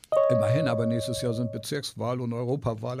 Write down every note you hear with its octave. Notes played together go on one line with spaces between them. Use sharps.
C#5 D#5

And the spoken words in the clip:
Immerhin, aber nächstes Jahr sind Bezirkswahl und Europawahl.